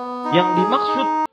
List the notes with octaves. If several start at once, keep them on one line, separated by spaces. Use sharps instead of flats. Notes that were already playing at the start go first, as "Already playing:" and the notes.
Already playing: B3
D#4
G#4
D#4